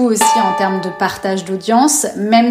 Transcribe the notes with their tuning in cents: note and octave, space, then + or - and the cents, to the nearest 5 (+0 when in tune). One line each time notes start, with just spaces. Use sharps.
G#4 -5 D5 +0 A5 +15